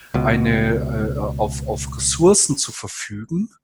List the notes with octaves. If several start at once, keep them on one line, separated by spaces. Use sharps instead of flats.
C#2 B2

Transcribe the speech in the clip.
eine, äh, auf, auf Ressourcen zu verfügen,